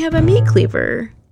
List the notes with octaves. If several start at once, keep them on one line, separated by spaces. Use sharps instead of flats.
B2
A2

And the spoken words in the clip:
have a meat cleaver?